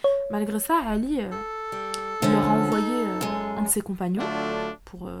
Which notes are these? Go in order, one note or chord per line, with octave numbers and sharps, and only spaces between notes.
C#5
A4
G3
D3 F3 C#4
D#4
F#2 G#3
D3 F#3 A3 D4 F4